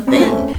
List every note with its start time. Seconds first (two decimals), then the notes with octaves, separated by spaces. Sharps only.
0.08 C4
0.14 C#4
0.19 A3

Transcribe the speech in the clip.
thing.